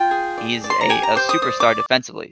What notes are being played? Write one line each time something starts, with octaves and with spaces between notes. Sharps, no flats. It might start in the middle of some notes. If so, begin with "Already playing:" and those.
Already playing: F4 G5
G#4
D5
D5
C6
A#5
G4 G#5
A#5
C5 D6
D#6
D5 D#6
D6
D5